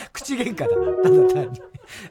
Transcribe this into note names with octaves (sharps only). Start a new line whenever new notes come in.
A#4
F#4
D#5
F#4